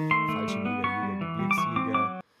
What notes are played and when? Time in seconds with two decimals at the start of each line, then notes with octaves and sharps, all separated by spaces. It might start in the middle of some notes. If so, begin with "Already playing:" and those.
Already playing: D#3
0.11 A3 C6
0.29 A3
0.48 G3
0.65 B3
0.84 B3 C#6
1.02 G3
1.21 E3
1.39 G3
1.51 D6
1.57 E3 C#6
1.76 C4 D6
1.94 F#3 D6